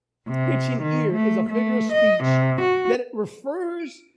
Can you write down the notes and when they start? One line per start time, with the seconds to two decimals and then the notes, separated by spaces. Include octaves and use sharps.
0.28 C3
0.82 D#3
1.13 A3
1.49 A3
1.92 D#5
2.24 C3
2.61 F#4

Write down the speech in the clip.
Itching ear is a figure of speech that refers